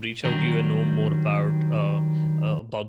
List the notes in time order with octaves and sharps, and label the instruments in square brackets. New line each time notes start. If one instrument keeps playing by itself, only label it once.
[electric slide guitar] D#3 F#3 G3 D4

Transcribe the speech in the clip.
reach out to you and know more about uh, uh, about